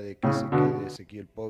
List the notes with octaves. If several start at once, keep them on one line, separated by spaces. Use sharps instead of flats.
A2 C#3
B2 D3